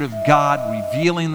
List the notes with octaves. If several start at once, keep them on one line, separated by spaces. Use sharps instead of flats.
E5
D#5
D#5